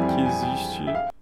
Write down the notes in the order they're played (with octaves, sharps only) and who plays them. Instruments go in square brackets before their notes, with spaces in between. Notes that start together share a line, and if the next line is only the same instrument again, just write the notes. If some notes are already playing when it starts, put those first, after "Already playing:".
Already playing: [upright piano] F2 E3 G3 C4 E4 G#5
G5
G#5
G5
E5
F5